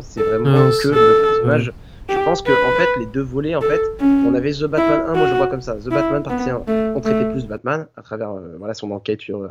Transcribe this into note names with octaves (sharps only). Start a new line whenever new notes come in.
A4
A4
A4
G4
B4
A4
C#4
E4
F#4
E4
B3
A3
A3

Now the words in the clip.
C'est vraiment que le personnage. Je pense que, en fait, les deux volets, en fait, on avait The Batman 1, moi je vois comme ça. The Batman partie 1, on traitait plus Batman à travers euh, voilà, son enquête sur